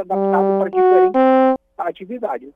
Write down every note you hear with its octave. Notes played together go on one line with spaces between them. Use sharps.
G3
F#4
C4